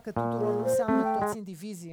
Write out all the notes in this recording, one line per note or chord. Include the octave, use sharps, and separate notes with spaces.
A#2
G#4
C5
A3 C4
G5
G#3